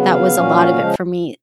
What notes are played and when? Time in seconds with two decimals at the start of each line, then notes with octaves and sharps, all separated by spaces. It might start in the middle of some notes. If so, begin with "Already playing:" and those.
Already playing: C#3 F#3 B3
0.13 F5
0.35 A#2 F#3 C#4
0.78 C#3 F3 G#3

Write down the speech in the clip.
That was a lot of it for me.